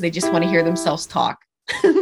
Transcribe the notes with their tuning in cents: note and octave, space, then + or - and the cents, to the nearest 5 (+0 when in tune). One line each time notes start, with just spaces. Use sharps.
E4 +0 G4 +0